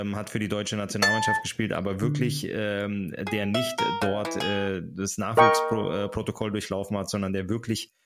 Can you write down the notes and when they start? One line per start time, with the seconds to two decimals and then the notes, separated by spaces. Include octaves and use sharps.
1.02 A5
2.03 D3
3.27 G#4
3.54 E5
3.78 A#4
4.02 C#3
4.25 E3
4.40 G#4
5.37 A#4 D#5 G5 C#6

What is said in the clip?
ähm, hat für die deutsche Nationalmannschaft gespielt, aber wirklich ähm, der nicht dort äh, das Nachwuchsprotokoll durchlaufen hat, sondern der wirklich